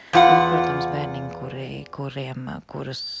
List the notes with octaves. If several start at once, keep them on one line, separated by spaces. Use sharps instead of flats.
E2 F4 F#5